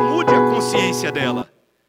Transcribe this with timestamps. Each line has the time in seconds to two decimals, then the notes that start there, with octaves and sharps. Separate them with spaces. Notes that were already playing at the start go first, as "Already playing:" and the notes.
Already playing: B2 G#4 B4
0.27 B2 G#4 B4
0.74 B2 G#4 B4
1.21 B2